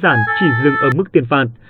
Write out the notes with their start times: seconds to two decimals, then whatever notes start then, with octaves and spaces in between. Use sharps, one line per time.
0.08 G#5
0.27 A4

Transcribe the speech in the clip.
giản chỉ dừng ở mức tiền phạt,